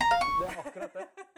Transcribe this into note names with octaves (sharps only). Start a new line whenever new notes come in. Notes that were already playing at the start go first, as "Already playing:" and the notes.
A#5
F5
C#6